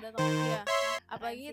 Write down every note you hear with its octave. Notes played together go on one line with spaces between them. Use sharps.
D#3 C5
C#5 E5 C6